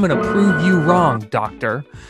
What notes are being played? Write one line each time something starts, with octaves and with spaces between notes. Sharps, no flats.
A#2 F#3 A3 F#6
D#6
F#6
F#6
A#2 G3 D6